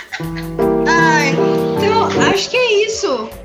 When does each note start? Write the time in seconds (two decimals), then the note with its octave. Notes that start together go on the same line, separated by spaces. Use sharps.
0.20 E3
0.59 G3 A#3 E4 G4
0.98 E3
1.37 G3 A#3 E4 G4
1.76 G2
2.15 D3 F#3 A#3